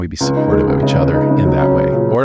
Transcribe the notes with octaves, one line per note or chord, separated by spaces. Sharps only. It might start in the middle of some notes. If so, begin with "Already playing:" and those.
C#2
D#4
G#3
C#2
C#3
C#2
D#4
C#3
F#3
C#4
C#4
A#2